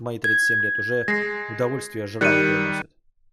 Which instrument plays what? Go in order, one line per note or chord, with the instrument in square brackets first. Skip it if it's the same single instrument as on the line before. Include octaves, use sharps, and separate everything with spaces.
[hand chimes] G#6
[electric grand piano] G#3 [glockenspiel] A#6 C7
[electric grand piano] D#3 G3 [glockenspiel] F#6 C#7 D#7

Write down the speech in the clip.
мои 37 лет уже удовольствие жра не приносит.